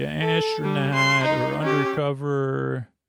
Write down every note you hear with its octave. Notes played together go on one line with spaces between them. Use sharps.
A4
G3
C6
D#4
C#4 G4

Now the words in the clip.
an astronaut or undercover